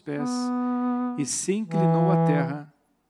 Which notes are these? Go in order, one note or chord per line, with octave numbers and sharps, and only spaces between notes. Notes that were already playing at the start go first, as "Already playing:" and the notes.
B3
E3